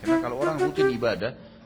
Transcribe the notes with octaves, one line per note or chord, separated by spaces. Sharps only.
E4
F4
F#4
G4